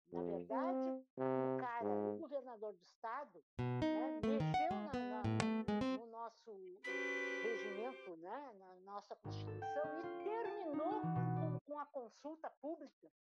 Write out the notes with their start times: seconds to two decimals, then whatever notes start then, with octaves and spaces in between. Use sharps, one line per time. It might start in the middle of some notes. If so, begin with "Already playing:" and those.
0.12 F2
0.51 C4
1.18 C3
1.81 G#2
3.59 B2
3.82 D#4
4.23 A3
4.40 D#3
4.54 F#5
4.71 G#3
4.94 B3
5.24 A2
5.42 A3
5.68 G#3
5.81 C4
6.84 C#4 F#4 G4 B4 C5 D6 B6
9.24 G#1
9.47 A4
9.62 G5
9.84 C#4
10.03 F4
10.20 D7
10.45 A5
10.73 D#4
10.91 F#4
11.03 E3
11.15 B2
11.36 D5